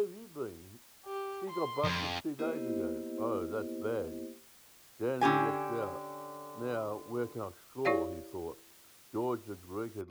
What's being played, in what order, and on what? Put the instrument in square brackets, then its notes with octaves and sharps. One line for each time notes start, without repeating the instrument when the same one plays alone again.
[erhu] G4
C6
[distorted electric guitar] F2
[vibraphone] A#3 B3 E4 G4 C5 D#5
[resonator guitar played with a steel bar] D3 C#4 G4 G#5
[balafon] E4 G4 C#5 D5 F5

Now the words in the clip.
have you been? He got busted two days ago. Oh, that's bad. Danny walked out. Now, where can I score? he thought. George the Greek had